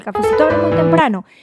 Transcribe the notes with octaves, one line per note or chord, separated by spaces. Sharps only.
G#4
A4
B4
C5
G#2 B4 D5
E3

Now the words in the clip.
el cafecito abre muy temprano,